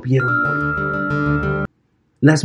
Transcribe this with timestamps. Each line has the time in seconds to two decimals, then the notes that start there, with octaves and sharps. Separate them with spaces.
0.20 F6
0.28 D4 E6
0.45 D3
0.61 D2
0.77 G3
0.93 D4
1.10 D3
1.26 D2
1.43 G3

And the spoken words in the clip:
vieron morir. Las